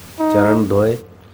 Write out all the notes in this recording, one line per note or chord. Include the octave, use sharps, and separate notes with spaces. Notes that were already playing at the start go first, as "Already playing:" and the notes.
D#4